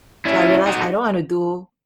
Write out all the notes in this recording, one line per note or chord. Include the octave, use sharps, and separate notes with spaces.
C#4 E4
D#4 F#4